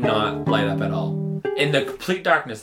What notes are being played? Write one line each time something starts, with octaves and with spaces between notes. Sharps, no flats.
D2 D3 G#4 D#5 E5
D#3 G3 C#4 B5
G4 G#4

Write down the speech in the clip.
not light up at all. In the complete darkness.